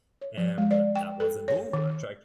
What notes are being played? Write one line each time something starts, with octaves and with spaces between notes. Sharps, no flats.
C#5
F3
G#3
D5
G5
A4
C#5
D#3